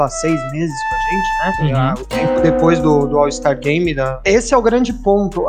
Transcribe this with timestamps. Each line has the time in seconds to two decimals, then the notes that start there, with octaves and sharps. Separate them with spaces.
0.11 E5
0.72 A5
2.11 B3 C4 D#4